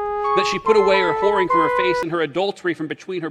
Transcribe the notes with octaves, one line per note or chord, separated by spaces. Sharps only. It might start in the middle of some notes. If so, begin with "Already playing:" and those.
Already playing: G#4
C#6
A4 C6
B5
B5
B4 C6